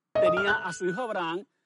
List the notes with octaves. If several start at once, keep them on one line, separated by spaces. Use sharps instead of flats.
D#5
D#6
F6
F#6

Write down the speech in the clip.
tenía a su hijo Abraham,